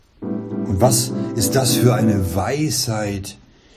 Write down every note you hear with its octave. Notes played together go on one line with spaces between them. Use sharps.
A2 G3 B3
A2 G3 B3
A2 G3 C4 E4
A2 G3 C4 E4
A2 E3 B3 D4
A2 E3 B3 D4
E3 B3 D4